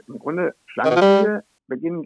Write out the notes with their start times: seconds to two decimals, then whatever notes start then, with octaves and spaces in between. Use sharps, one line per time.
0.85 D#3
0.90 B2
0.96 F3
1.01 G3